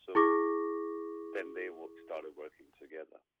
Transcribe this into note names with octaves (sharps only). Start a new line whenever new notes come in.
E4 G#4 C#6 D6 A#6